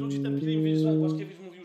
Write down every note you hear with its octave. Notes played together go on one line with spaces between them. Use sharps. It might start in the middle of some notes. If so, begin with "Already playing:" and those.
Already playing: C#3
D#3